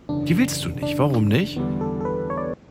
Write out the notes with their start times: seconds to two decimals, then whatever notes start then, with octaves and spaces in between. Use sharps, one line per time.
0.09 F#1 E2 C#3 D4
0.83 D4
1.56 E2 D3 G3 B3 D4
1.81 A4
2.01 A4
2.05 B4
2.30 C#5
2.38 D5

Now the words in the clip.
Die willst du nicht. Warum nicht?